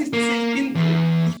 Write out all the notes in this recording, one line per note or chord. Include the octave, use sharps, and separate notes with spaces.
A#3
E2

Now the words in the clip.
nicht, dass ich bin, ich